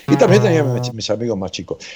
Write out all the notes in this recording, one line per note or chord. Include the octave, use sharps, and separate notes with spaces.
C#3
B2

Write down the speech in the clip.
Y también tenía mis amigos más chicos.